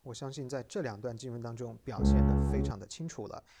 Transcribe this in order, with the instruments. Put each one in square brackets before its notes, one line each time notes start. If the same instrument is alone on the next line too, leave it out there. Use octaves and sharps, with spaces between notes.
[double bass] C#2